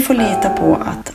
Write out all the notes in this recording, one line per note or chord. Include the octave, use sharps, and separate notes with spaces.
A2 F#4 G4 G5 G#5